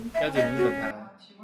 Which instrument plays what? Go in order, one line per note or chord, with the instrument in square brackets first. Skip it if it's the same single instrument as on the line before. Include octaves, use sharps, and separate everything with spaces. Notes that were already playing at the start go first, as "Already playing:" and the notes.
[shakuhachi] E5
[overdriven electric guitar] C#4 [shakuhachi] D#5
[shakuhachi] F#4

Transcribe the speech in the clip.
妖姐你怎么看啊？